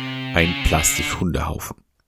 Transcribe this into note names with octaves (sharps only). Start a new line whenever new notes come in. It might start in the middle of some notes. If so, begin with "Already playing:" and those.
Already playing: C3
C3
C#3
C3
C#3
D3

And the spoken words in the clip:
Ein Plastikhundehaufen